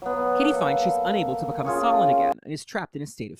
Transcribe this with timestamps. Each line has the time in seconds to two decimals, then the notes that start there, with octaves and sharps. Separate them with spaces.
0.02 F#3 B3
0.40 A#3 A4
1.65 C#4 F4 G#4 C#5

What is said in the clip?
Kitty finds she's unable to become solid again and is trapped in a state of